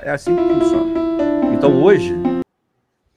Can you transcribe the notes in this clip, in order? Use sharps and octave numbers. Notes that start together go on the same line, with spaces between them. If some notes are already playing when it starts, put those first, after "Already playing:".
F4
E4
E4
E4
E4
E4
D4
C4
F3
C4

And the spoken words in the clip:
É assim que funciona. Então hoje,